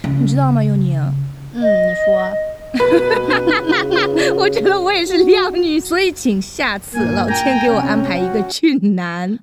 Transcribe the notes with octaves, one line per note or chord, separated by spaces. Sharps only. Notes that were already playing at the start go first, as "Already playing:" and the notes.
C#3
D#5
B2 B4
C#3
F#4
G2 A#2 A#3 G#5
G5 G#5 A#5
C3 C#4
F#4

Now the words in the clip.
你知道吗？佑宁？嗯，你说。我觉得我也是靓女，所以请下次老天给我安排一个俊男。